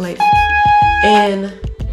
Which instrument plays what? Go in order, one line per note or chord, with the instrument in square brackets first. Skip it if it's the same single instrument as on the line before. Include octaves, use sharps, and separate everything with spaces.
[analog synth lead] G#5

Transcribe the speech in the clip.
lady. And